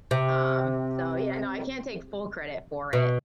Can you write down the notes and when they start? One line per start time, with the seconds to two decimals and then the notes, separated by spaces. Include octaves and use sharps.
0.11 C3
2.93 B2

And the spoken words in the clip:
Um, so yeah, no, I can't take full credit for it.